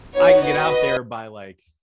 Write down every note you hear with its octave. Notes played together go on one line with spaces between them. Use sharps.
B3 D#4 F#4 C#5
B4 D#5